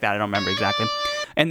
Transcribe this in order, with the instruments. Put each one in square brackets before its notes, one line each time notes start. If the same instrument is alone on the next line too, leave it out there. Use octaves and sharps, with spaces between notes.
[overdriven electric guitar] C#5
D5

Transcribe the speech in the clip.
that i don't remember exactly. And